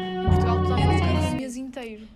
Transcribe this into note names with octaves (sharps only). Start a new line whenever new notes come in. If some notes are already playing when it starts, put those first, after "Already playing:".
Already playing: F#3 F#4
F2 D3 F#3
F2 D3 F#3 G#4
F#4
F4
D#4